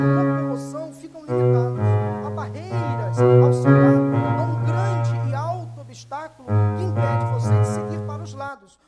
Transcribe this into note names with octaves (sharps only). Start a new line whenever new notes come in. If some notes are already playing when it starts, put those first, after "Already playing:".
Already playing: C#3
B2
G#2
A#2
B2
C#3
A#2
A#2
G#2
A#2
G#2